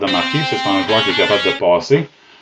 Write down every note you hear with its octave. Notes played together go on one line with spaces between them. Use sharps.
C4
C#4
D4
C#4